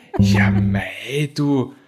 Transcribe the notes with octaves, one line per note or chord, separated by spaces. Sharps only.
D1 G#2 G3